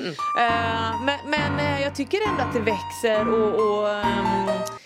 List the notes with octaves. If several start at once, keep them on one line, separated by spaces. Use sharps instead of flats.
D6
G1 F#2 D3 C6
A#5
G1 F#2 D3
G1 F#2 D3 C6
A#5
A#1 A#2 G3 D6
C6
A#1 A#2 G3 A#5
A5
D#5